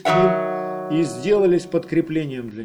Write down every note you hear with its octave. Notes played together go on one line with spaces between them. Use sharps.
D#3 F#3 C#5 E5 F#5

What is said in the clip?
к ним и сделались подкреплением для